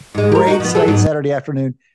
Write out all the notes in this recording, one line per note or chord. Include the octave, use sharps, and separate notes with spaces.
G#2 G#3
G4 A#4
D#4 F#4
F3 B3
F#3 G#4 A4
G#2 F#3 B3